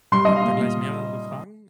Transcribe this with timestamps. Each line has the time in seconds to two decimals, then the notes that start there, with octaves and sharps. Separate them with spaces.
0.12 G3 C6
0.25 G3 D#5
0.36 F5
0.43 A#2
0.59 A#2